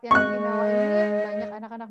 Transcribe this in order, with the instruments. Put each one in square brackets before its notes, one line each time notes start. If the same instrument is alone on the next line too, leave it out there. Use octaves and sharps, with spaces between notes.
[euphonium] G#3 [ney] D#5 [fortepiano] C#6 F#6